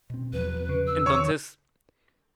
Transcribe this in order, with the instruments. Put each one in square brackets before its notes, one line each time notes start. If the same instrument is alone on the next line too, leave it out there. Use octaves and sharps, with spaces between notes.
[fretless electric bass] B2 C4
[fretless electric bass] E2 F3 F#3 [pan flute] B4
[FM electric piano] C#3
[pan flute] E6
[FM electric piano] D#3 [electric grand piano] C#5 C#6